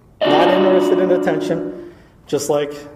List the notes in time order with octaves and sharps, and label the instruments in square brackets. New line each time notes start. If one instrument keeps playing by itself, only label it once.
[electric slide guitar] D4 F4 F#4 D5 D#5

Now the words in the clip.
not interested in attention, just like